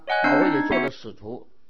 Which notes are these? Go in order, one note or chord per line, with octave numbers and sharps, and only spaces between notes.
C#5 D#5 F#5 G#5 F#6
C4 D4 E6 G6 C7
D#4
G#6
B3 C#4 F#4 E5 C#7